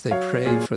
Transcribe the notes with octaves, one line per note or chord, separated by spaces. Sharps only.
F#3 C#5 F5
A#2 F4 G#4